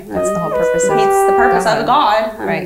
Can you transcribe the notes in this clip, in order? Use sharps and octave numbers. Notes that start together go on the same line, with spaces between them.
D#5
B4
G4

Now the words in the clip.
Right. That's the whole purpose of It's the purpose God. of a God. I Right.